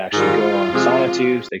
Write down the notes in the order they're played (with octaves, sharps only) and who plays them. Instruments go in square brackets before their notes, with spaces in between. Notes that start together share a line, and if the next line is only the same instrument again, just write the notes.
[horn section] G#2 D#3 G3 [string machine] F4
[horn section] C3 F3 G#3 [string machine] F4